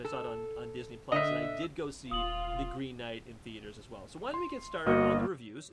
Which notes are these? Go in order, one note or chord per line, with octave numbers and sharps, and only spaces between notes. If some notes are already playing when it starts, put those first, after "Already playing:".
A4
D3 D#5 E5
D#1 F4 D#6 F#7
C6
G1 A#3 F#4 D#5 F6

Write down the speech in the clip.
I saw it on, on Disney Plus, and I did go see The Green Knight in theaters as well. So why don't we get started on the reviews?